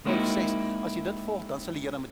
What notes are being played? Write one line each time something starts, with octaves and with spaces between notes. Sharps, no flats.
G#3 A#3 C4 D#4 E4 F#4